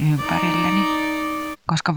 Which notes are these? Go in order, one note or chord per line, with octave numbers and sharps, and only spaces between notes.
D#4 D5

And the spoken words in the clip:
ympärilleni, koska